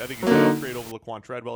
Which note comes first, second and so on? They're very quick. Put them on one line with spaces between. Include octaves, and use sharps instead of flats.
F#3 A#3 D3 D#4